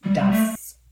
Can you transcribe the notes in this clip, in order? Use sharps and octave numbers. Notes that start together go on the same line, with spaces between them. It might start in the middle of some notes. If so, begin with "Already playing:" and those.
G3
G3
A3